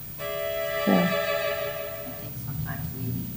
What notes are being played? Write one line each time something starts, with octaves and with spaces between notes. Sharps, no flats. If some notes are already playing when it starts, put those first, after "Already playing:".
G#4 D5 E5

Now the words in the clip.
Yeah. I think sometimes we